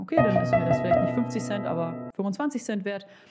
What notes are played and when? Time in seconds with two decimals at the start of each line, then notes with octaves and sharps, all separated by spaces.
0.17 B2 D#5
0.36 D#5
0.53 E5
0.70 B2 E5
0.91 E5
0.97 D#5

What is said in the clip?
okay, dann ist mir das vielleicht nicht 50 Cent, aber 25 Cent wert.